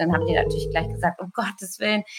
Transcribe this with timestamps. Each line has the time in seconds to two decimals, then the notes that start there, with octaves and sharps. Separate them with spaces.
0.12 G2 B4
0.21 A#4
0.29 G#1 A4
0.38 G#4
0.46 D#3
0.64 G#1
0.81 A2